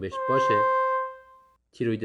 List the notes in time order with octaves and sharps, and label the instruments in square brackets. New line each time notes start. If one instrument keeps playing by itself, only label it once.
[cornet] C5